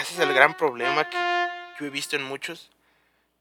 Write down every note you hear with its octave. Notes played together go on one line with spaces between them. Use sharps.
F#4
F4
F4